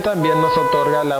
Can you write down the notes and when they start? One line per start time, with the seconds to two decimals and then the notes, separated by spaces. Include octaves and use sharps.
0.23 B4